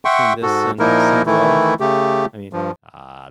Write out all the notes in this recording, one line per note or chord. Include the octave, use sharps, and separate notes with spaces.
E5 F#5 G5 C6 C#6
G#2 F#4 A4
A#2 F3 A#3 D#4 E4 A#4
D#3 E3 A3 E4
C#3 A3 G4
G2 F3